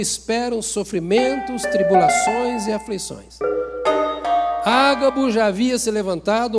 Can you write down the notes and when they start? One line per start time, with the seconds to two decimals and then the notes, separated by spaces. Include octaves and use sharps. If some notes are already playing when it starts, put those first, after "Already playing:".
1.17 G4
1.63 D5
1.94 F#5
2.08 F5
2.27 A5
3.41 G#4 B4
3.85 D4 D#4 G4 A#4 D#5 A5
4.25 D#4 F5 C#6 D6
4.68 G3 G#3 G4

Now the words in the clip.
esperam sofrimentos, tribulações e aflições. Ágabo já havia se levantado